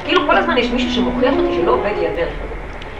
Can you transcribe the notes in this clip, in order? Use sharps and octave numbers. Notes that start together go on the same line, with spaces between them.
D4
B3
B3
B3
B3
C#4
F4
F4
F#4
G#4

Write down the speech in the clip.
כאילו כל הזמן יש מישהו שמוכיח אותי שלא עובד לי הדרך הזאת.